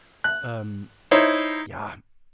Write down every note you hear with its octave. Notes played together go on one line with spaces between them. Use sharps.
F#6
D#4 E4 C5 C#5